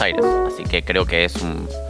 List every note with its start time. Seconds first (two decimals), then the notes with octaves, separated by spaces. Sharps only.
0.12 E4
0.18 A#3
0.23 F#4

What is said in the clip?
Aires. Así que creo que es un,